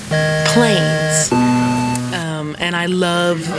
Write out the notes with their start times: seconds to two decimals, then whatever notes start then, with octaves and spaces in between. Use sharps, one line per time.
0.11 D#3 D#5 G#6
1.32 B2 A5